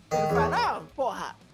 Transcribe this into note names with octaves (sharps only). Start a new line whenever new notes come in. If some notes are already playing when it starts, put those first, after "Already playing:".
D#3 D#5
E2
C#5